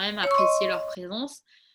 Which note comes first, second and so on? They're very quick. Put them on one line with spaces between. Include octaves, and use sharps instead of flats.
C#5 E6 C#6 C6 D#5